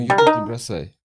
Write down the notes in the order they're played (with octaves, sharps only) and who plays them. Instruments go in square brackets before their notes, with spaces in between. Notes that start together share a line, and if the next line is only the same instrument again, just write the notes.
[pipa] G3
A#4
D#4